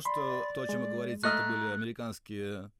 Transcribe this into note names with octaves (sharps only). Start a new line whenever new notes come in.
D5 B5 C6
G#3
A3 D#5 A#5 F6 F#6